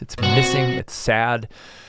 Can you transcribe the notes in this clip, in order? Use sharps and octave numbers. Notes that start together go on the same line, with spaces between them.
B2
C3 F#4